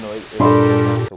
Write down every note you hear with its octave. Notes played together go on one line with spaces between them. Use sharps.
G2 A#2 G4 A4 A#4 B5 C6